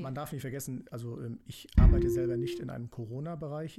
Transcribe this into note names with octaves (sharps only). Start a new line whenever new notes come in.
F4